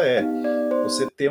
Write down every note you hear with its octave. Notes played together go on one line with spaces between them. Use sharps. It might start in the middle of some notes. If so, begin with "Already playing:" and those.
B3 D#4 G4 F5
D5
C5